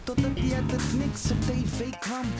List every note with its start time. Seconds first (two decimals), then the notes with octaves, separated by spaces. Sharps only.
0.17 B1 C#4
0.37 G#1 C#2 F3
0.51 G#1 D2
1.25 G#1 D2